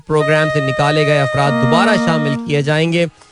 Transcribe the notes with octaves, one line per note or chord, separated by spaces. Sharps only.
D#5
A#3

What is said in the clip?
प्रोग्राम से निकाले गए अफराद दोबारा शामिल किए जाएँगे।